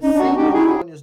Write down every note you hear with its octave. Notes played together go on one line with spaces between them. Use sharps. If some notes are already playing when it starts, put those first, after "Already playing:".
C#4 D#4
D4
C#4 F#4
D#4 G4
E4 G#4